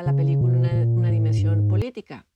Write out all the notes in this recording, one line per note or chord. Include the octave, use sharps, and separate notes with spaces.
C#3
B2
B2
A#2
A2
G2
G#2